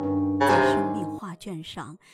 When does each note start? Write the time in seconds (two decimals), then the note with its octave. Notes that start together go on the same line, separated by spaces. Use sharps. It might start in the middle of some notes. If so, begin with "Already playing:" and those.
Already playing: G2 D#3 C#4
0.41 C#3
0.49 G#2 C3 D#3 G#3 C#4 G#4